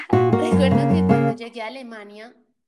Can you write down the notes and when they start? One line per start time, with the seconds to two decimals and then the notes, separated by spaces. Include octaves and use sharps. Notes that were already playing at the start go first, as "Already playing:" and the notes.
0.13 A#2 F#4
0.32 A#3 F#4
0.51 F#2
0.71 C#3 A#3
0.90 F#2
1.09 C#3 A#3